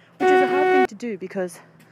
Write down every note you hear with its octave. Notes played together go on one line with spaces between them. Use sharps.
F#4
F#4